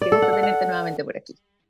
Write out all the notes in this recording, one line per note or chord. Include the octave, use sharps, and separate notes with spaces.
D5
A4
F#5
F#5
F#5